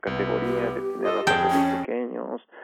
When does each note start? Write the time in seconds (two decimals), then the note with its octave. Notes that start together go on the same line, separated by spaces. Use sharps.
0.07 C2 B3
0.45 G4
1.05 F4 A4 D#5
1.27 F2 G#4 G5 A5
1.51 C#4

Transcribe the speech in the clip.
categoría destinado a papeles pequeños